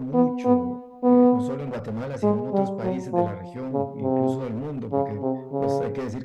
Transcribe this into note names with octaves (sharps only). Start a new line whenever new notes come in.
B3
B3
B3
G#3
G3
F#3
F3
C#3
C3
C#3
C3
C#3